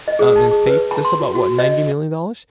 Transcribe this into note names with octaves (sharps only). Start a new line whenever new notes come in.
D#5
G#4
A5
G#4
B4
A#5
C6
F#4
F#4
D#5